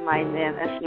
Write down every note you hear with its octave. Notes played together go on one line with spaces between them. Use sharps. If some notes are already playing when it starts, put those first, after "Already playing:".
Already playing: G4
D2 D3 F#3
C4 E4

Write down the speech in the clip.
my name as an